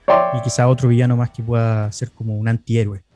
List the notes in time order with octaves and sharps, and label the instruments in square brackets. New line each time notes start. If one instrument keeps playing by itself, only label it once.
[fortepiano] C#5 D5 E5 G5 C6 D6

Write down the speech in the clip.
y quizá otro villano más que pueda ser como un antihéroe.